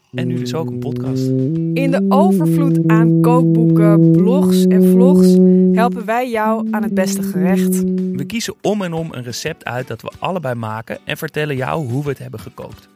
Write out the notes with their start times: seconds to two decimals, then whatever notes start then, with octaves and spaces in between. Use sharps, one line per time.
0.14 B2
0.58 B2
1.03 C3
1.49 E3
1.94 G3
2.40 E3
2.84 E3
4.20 F#3
6.46 A3
6.91 G3
7.35 F#3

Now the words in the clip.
En nu dus ook een podcast. In de overvloed aan kookboeken, blogs en vlogs helpen wij jou aan het beste gerecht. We kiezen om en om een recept uit dat we allebei maken en vertellen jou hoe we het hebben gekookt.